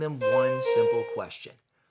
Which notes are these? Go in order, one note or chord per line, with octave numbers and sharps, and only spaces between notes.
C5
A#4